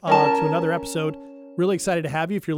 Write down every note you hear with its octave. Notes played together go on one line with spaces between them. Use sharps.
C#4 A#4 A5